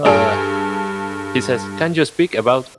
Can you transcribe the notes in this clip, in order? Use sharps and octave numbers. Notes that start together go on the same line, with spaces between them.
G2 G#4 A4 D7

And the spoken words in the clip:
Uh, he says, "Can you speak about